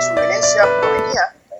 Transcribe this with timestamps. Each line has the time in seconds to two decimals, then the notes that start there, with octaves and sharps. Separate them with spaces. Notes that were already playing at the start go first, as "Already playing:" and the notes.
Already playing: B2 D5 E5
0.17 D5
0.43 D5
0.63 B4
0.83 A4